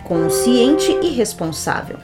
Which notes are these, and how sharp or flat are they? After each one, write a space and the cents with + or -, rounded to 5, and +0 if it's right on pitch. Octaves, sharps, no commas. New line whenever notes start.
G4 -20 C5 +0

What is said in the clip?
consciente e responsável.